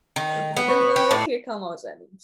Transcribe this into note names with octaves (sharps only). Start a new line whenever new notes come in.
D#3
B3
B4 C#6
G4
A2 D5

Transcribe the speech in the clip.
Portanto, vamos aqui acalmar os ânimos.